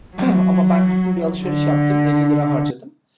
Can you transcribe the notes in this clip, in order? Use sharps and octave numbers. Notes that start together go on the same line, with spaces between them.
F#3
D3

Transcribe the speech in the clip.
ama ben gittim bir alışveriş yaptım 50 lira harcadım.